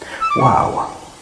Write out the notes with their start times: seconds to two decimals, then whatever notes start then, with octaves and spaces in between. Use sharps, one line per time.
0.21 E6
0.31 D6
0.40 C#6